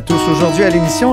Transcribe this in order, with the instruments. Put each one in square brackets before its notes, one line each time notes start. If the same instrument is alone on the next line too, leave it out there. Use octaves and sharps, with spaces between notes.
[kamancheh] D#4 [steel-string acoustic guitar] F#4
[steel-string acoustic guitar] E4
[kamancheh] D#4 [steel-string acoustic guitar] E4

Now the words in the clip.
tous. Aujourd'hui à l'émission,